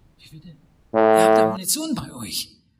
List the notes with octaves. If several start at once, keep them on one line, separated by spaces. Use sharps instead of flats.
A2